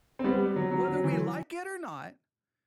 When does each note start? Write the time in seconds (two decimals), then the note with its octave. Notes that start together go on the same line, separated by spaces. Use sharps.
0.19 C4
0.24 G3 B3
0.56 F#3
0.71 F#3
0.88 F#3
1.04 E3